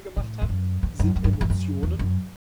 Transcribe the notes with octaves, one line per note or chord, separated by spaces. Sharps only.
A2
E2
F#2
E2
F#2
F#2
G2
F#2
E2
F#2
E2
F#2